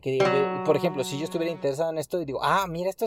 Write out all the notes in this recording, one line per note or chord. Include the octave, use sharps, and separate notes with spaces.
G3
F#3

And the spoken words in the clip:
Que yo, por ejemplo, si yo estuviera interesado en esto y digo, ah, mira, esto